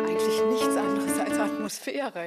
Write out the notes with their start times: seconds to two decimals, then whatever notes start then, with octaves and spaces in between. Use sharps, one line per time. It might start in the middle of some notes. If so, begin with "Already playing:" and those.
Already playing: A3 D4
0.15 A3
0.38 A3
0.61 C#4
0.84 C#4
1.07 D4
1.30 D4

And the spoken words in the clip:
eigentlich nichts anderes als Atmosphäre,